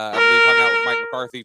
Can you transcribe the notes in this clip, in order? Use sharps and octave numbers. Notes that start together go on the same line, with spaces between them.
A#4